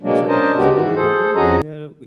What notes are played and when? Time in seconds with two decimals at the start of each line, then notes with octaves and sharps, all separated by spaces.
0.03 B2 F#3 G#3 A#3 D4
0.28 C#4 D4 A#4 C5 D#5 A5
0.57 D2 C#3 G#3 B3 F#4 G4
0.75 G#2 E3 F#4
0.96 G#4 A4 C5
1.36 F2 C#4 F#4 G#4 D#5 A#5